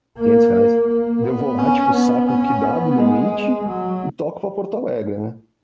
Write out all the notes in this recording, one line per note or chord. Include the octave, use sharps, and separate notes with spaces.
A#3
A#3
B3
C#4
B3
C#4
B3
G#3
F#3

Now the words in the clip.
500 reais. Daí eu vou lá, tipo, saco o que dá do limite e toco para Porto Alegre, né?